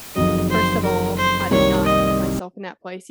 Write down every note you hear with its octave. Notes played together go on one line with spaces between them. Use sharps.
F#1 F2 D#3 F#3 D#5
C5
A#4
C5
C2 C3 D#3 A#3 C#5
D#5